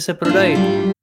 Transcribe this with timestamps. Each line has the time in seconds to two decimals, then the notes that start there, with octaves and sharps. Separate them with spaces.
0.25 D4
0.29 A2 F4
0.55 G3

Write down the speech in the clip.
se prodají.